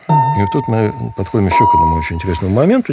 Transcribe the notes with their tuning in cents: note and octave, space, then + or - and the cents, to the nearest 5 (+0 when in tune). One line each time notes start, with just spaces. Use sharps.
A#5 -45
A#5 +45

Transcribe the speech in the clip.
Mm-hmm. И вот тут мы подходим еще к одному очень интересному моменту.